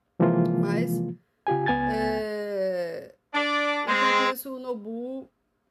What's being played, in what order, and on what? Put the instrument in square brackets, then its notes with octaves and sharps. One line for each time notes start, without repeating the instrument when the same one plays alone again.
[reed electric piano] C3 E3 F3 G#3 A#3 F4
C#3 F4 G4 G#5
C#2 B3 G#5 G#6 A6
[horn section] D4 D5
G#3 C4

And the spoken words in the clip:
Mas, é... enquanto isso, o Nobu,